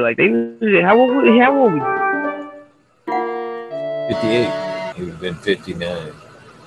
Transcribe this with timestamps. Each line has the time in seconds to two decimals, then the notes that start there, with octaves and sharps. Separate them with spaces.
0.90 A#5
1.08 B4
1.27 D5
1.47 A4
1.65 A4
1.80 G4
1.97 G4
2.13 D4
2.24 D5
3.08 A#3 F4 F#5
3.71 D3 E5
4.13 F#3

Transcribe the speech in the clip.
Like they, how old? How old was? he? Fifty-eight. He would have been fifty-nine.